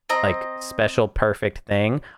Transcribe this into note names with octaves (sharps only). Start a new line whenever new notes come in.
C4 D#5 A#5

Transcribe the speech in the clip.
like special perfect thing.